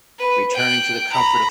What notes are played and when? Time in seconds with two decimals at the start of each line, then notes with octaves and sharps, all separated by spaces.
0.18 B4
0.53 G5 F#6
1.12 A#5 B5